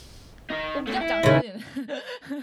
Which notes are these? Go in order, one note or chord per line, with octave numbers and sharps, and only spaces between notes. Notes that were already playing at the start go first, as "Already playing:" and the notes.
D#3 D#4
B2 A3
E4
D#2 C#3